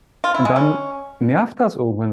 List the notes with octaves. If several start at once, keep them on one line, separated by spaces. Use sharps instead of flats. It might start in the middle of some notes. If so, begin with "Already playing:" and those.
F4
E4
G#3
C#4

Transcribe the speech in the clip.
Und dann nervt das irgendwann.